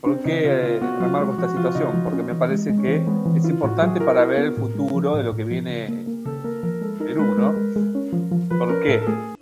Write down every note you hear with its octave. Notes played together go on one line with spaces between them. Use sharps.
C4 D4
C#3 D#4
C#3 F4
C#3 F4
B3 F#4
F#3 F4
G#3 F#4
F3 F#4
F3 F4
C#3 D#4
F3
C#4
E3
G#3
G#3
C#4
E3 C4
G#3 B3
E3
E4 F4
A2 F#4
F#3 G#4
E4 A#4
E4
B3
A2
G#3
F3
A2
A2
F3
C#3
A#3
A#3
C#3 A4
A#3 A#4
F3 A#4
G#3 A4
D#4 A#4
G#3 B4
G#3 A#4
G#3
G#3
C#4
F3
F3
F3 B4
C#4 A#4
A2 A4
A4
A3 G#4